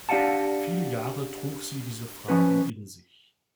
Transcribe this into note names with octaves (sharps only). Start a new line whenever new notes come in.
D4 G4 D5 F5 F#5 A5
F3 C#4 B4